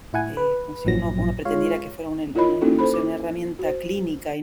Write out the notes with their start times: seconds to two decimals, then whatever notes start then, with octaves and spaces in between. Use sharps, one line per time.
0.13 A2 E4 F#5 G#5
0.37 B4
0.85 A1 G2 A#2 F3 F#3 A#6
1.45 G#3 F4 C#5 F5
2.35 E4 F4 A#4 C#5 D#5 B5
2.61 A#3 C#4 D#4 E4 F#4 A4
2.79 A4 C5 B5
2.94 E4 D6
3.59 F#4 C5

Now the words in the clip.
Eh, como si uno, uno, pretendiera que fuera una, no sé, una herramienta clínica y